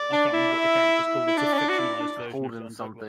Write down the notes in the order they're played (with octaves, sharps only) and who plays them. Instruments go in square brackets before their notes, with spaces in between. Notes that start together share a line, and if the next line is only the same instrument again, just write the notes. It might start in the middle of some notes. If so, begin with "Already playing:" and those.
Already playing: [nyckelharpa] D5
[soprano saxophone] D4
E4
[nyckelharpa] E5
[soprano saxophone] E4
[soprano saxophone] D4 [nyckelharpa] D5
[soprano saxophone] C#4
D4
F#4
E4
D4